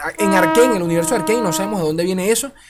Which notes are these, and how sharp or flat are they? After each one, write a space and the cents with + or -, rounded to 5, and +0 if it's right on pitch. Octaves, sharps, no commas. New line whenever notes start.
D#4 +45
D#4 +20